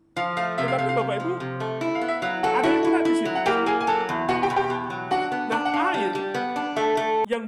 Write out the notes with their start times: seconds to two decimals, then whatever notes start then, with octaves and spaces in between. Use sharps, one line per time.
0.16 F3 F5
0.37 A3 F5
0.58 C3 E5
0.68 F5
0.78 C3 F5
0.89 F5
0.99 C3
1.20 F3
1.40 C3
1.60 A3
1.81 E4
1.95 F5
2.01 B3
2.08 E5
2.22 F#3 F5
2.43 F#4 A4 F#5
2.63 E4 F#4 F#5
2.85 E4
3.05 E4
3.25 F#3
3.35 F#5
3.46 A#3 G4 G5
3.66 A#3 G#4 G#5
3.81 G#5
3.87 F#3 A4 A5
4.09 E2
4.29 B2 F#4 F#5
4.42 G4 G5
4.50 E2
4.56 G4 G5
4.70 B2
4.90 F#3
5.11 D4 F#4 F#5
5.32 B3
5.52 D4
5.65 F#5
5.73 D4 F5
5.94 G3
6.15 G3
6.35 B3
6.56 D4
6.76 A3 E5
6.97 A3